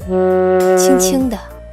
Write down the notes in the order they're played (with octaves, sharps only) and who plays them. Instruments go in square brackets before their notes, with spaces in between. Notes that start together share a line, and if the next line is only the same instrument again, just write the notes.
[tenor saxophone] F#3